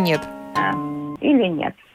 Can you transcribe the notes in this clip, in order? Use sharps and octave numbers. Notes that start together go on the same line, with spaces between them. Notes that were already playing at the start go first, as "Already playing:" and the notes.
Already playing: G#3 A#5
C#4
D3 C6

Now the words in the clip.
нет? А, или нет.